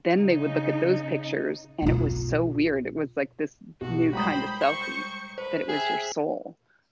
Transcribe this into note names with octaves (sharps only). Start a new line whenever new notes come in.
C#3 D#4
B1 F4
B1 F#4 G4
G3 G#3 C5 G5 A#5 B5 D#6
C5 C#6
B4 C5
G#4 E5 G5